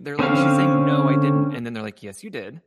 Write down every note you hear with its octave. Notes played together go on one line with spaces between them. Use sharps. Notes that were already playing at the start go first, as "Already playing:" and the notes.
D3 C4 C#4 F5